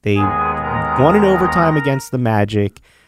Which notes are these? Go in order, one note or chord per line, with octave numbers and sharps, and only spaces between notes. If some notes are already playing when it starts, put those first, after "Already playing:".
D#2 D#3 G#3 B3 G#4 G#5
A#4 A#5